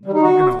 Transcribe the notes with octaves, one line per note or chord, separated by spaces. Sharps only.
G3
D#4
F#4